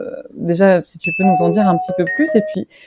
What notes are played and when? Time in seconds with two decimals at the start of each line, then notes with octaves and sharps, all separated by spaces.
1.04 E7
1.23 F#5
1.40 G#4
1.59 F#5
1.88 C#5
2.07 A#6
2.28 D#5